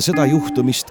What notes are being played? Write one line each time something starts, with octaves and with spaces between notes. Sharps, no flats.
D4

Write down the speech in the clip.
seda juhtumist